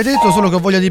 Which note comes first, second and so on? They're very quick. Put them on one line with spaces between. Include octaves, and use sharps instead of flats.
G#5 A#5 D#5 F5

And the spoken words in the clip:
hai detto, solo che ho voglia di